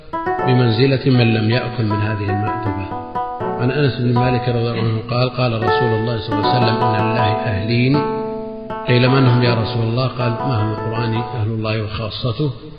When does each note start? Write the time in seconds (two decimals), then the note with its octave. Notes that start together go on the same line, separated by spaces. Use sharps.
0.13 E4
0.26 F#4
0.38 B2 F#3 A4
1.14 F#4
1.51 B3
1.90 E4
2.08 E4
2.28 F#4
2.47 E4
2.66 D4
2.91 B3
3.15 B3
3.40 B2 F#3 A3
4.16 B3
5.62 F#4
5.67 A4
6.31 D4
6.43 B2 F#3 B3
6.62 A3
6.81 B3
6.99 A3
7.18 B3
7.94 A3
8.70 A3
8.88 A3
9.07 B3
9.17 E4
9.27 D4
9.45 B2 F#3 B3
10.20 A3
10.39 B3
10.58 E4
10.78 A4
10.96 D4
11.15 B3